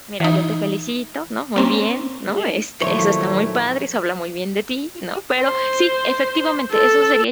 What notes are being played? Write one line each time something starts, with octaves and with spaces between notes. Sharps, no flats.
E3 D#4
A#3 C4 C#4
A#2 D#3 F3 F#3 A3 E4 C5 C#5
C5
A4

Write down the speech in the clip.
mira, yo te felicito, ¿no? Muy bien, ¿no? Este, eso está muy padre, eso habla muy bien de ti, ¿no? Pero sí, efectivamente, eso sería